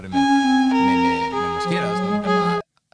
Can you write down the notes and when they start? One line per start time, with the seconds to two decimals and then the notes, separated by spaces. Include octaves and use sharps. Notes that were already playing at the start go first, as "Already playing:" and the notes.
0.13 C#4 G#5
0.28 C#4
0.44 C4
0.74 A#4
1.34 G#4
1.64 F3
1.79 F3
1.94 F#3
2.10 G#3
2.25 F#3 G#4
2.40 F3